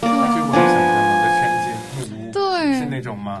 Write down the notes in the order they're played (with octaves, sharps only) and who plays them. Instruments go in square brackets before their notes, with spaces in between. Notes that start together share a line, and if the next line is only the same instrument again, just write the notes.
[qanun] A#3 D5
[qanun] F3 B3 D4 [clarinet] G#5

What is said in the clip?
对而且我能想象到在山间木屋，对是那种吗？